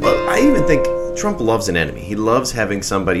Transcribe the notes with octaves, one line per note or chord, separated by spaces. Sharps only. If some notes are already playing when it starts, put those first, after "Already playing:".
D#4 F4 C5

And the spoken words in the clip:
Well, I even think Trump loves an enemy. He loves having somebody.